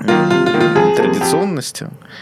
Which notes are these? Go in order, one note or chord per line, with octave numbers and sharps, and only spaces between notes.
D#3 A#3 F4
C3 F4
F4
D#3 A#3
F4
F2 G#4
C3 F3 A#3
F2 G4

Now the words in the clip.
традиционности,